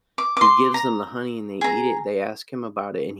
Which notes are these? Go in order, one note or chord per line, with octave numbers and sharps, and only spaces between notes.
D6
C6 D6
A#5
G#4 A#5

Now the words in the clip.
He gives them the honey and they eat it they ask him about it and